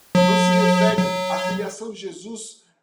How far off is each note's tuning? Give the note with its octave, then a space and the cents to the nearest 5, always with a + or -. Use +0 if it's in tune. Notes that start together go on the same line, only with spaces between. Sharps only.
F#3 -40
F#3 -10